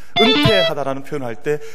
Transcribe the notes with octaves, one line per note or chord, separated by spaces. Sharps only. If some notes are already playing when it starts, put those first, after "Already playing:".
F5
A4
D4
E5